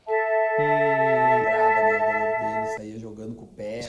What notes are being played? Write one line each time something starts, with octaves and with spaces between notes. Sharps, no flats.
A4 E5 A5